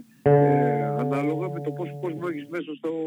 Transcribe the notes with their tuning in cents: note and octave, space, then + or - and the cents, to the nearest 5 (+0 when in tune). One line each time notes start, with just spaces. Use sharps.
D3 -40